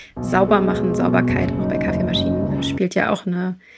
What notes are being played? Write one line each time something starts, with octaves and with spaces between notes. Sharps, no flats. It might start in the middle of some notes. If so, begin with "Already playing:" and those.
B1
B2 G#3
B1
B2 G#3
F#1
F#2 F#3 D#4
F#1
F#2 F#3 D#4
C#2